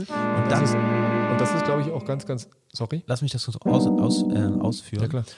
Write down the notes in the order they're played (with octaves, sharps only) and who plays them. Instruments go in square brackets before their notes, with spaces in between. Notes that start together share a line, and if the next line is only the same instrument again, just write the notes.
[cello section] A#2 [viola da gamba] G3 G#3 [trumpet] D4
[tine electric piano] F#3 G3 A#3 B3 D4 D#4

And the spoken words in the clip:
Und, und das dann, ist, und das ist, glaube ich, auch ganz, ganz, sorry. Lass mich das so aus, aus, äh, ausführen. Ja, klar.